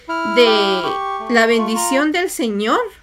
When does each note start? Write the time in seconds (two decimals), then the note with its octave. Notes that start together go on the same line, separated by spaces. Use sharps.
0.09 E4 F6
0.46 G4 F6
0.83 G4 C#6
1.20 A3
1.57 F4 C#6
1.76 A#5